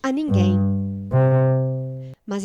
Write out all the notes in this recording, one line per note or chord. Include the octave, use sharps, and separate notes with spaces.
G2
C3